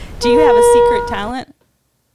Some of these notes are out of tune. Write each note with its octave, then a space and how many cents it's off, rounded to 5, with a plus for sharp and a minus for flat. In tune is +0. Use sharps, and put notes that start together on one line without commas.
A#4 +40